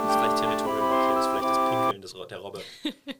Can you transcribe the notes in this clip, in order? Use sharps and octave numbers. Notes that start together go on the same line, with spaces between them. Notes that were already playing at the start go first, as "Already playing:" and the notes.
Already playing: A3 D4 G4
G5
A5
C4 E4 G4 B5
B5
C6
E6
C4 E4 G4 D6